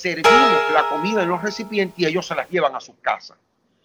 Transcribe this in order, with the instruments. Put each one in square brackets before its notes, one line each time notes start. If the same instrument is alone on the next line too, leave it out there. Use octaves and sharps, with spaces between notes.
[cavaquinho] G#4 A#4 E5 A#5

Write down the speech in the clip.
servimos la comida en los recipientes y ellos se las llevan a sus casas.